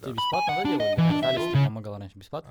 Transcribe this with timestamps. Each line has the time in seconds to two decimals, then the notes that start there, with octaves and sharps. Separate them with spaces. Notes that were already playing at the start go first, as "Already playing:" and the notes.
0.18 B5
0.34 G#5
0.49 F#5
0.65 D4
0.80 D#5
0.98 E3
1.10 D4
1.23 E5
1.37 F4
1.54 C#3